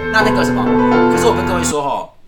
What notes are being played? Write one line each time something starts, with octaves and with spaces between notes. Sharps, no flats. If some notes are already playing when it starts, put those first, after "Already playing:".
Already playing: E2 A4 C5
B2 G#4 B4
B2 A4
B4
F4 A4
E2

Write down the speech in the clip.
那那个什么，可是我跟各位说哦，